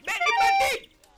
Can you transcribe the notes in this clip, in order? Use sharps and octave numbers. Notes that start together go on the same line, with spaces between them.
F5
D6
A#5
G5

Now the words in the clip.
¡Ven, Martín!